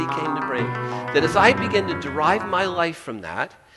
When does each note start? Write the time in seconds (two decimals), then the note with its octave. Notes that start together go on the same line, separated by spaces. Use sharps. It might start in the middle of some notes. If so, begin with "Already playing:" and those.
Already playing: C3 E3
0.09 C#3
0.25 D#3
0.42 G3
0.58 B2 D4
0.75 A3
0.92 G#2
1.08 B3
1.20 E2
1.24 F2 A3
1.35 F#2
1.41 A3
1.47 G2
1.57 G2 C4
1.74 C4
1.91 F2 C#4
2.07 C#4
2.24 A2
2.40 F#3
2.57 E3